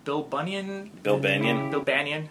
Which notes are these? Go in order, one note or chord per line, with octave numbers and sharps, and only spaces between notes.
C#3
E4 G4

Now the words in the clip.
Bill Bunyan? Bill Banyan, Bill Banyan?